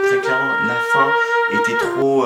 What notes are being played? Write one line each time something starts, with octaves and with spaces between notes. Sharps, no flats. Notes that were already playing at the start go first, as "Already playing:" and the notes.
Already playing: G4
A#4
G4
F4